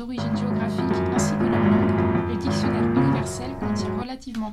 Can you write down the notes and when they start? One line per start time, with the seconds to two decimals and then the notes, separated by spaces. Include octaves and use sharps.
0.18 G#1 G#2
0.33 G#1 G#2
0.50 F#2
0.67 F#2
0.79 F2
0.91 F#2
1.16 G#1 G#2
1.40 A#1 A#2
1.52 G#1 G#2
1.66 F#2
1.82 F#2
1.98 F2
2.15 F2
2.47 G#1 G#2
2.63 A#1 A#2
2.79 A#1 A#2
2.97 C#2 C#3
3.12 F#2 F#3
3.62 G#2 G#3
3.79 F#3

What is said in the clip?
origines géographiques ainsi que leur langue, le dictionnaire universel contient relativement